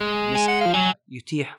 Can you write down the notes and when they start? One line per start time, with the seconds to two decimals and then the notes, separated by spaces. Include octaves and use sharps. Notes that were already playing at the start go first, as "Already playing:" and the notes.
Already playing: G#3
0.35 G#5
0.48 F#5
0.61 F3 F5
0.74 F#3 G#5